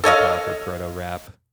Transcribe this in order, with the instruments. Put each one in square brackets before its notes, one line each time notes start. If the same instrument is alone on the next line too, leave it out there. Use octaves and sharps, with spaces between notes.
[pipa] A4 C#5 D#5 F5